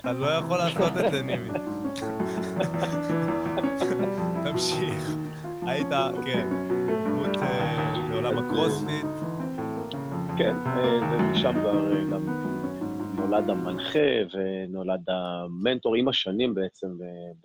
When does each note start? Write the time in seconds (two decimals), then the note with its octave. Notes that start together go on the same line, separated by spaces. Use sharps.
0.04 C4
0.21 C3
0.40 E3
0.58 E3
0.76 C2
0.94 C2
1.13 C#4
1.30 F#2
1.49 D4
1.67 G#2
1.85 C#4
2.02 A2
2.20 F#2
2.38 F#2
2.56 E2
2.74 E2
2.92 D4
3.09 E3
3.28 E2
3.46 E2
3.63 C#4
3.81 B2
3.99 G3
4.18 F2
4.35 E4
4.54 B2
4.71 D#2
4.90 D#2
5.08 D#3
5.25 D#3
5.44 F4
5.62 F3
5.80 C#4
5.97 B2
6.16 B3
6.34 F#2
6.51 C#4
6.70 B2
6.88 A3
7.05 G2
7.24 G3
7.42 C#2
7.60 D#2
7.78 D#2
7.95 B2
8.14 B2
8.32 B3
8.50 G#2
8.68 D2
8.86 D2
9.03 D#4
9.22 E3
9.40 C4
9.58 A2
9.76 A#3
9.93 C#3
10.12 F2
10.29 F2
10.47 B3
10.65 C3
10.84 A#3
11.02 D#2
11.19 F#2
11.37 F#2
11.55 D#4
11.73 D#3
11.92 D#3
12.09 D#3
12.27 B3
12.45 F#2
12.63 C#4
12.81 G#2
13.00 G#2
13.17 G#2
13.36 F4
13.53 B2
13.71 C#4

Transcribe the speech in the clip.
אתה לא יכול לעשות את זה, נימי. תמשיך. היית, כן, בדמות אה, בעולם אה, הקרוספיט. כן, אה, ומשם כבר גם נולד המנחה ונולד המנטור עם השנים בעצם,